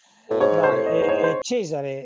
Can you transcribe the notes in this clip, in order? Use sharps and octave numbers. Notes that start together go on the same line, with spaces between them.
A2
G#2 C#5
C5
A2
D#5
G#2
C#5
C5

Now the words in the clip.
oltre... Dai, eh, Cesare...